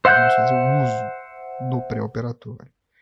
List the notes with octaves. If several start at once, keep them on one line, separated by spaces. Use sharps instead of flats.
C5 E5 F#5 F#6 G6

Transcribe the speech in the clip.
Devemos fazer o uso no pré-operatório.